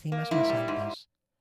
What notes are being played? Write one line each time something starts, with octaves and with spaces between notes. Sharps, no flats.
A#3
G#2 E4
G3
G#2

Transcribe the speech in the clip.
cimas más altas,